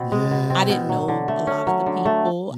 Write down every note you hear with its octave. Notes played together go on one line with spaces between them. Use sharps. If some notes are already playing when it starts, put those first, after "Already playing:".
Already playing: B2 C4
G#3
B2
C4
B2
F#3
D3
A3
C#4
F#3
D3
A3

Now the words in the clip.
Yeah. I didn't know a lot of the people.